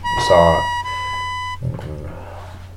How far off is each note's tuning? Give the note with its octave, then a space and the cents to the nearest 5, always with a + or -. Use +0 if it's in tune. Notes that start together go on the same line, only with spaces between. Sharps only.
B5 -40
B5 +20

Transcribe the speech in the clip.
saa niin kuin,